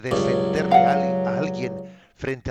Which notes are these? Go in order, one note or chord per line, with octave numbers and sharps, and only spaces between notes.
C#2 G2 F#3
F5 F#5